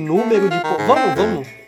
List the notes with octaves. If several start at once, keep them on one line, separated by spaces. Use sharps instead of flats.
A3
C#4
F4
D#3
G#2
C4
F2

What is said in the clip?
número de. Vamos, vamos